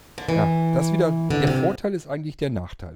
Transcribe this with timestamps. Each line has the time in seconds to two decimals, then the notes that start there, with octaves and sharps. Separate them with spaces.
0.18 D3
0.29 E3
1.30 D3
1.47 C3